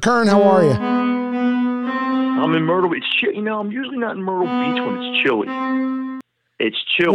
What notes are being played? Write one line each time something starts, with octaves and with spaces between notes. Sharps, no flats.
G#3
B3
B3
C4
B3
C4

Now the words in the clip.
Kern. How are you? I'm in Myrtle Beach. You know, I'm usually not in Myrtle Beach when it's chilly. It's chilly.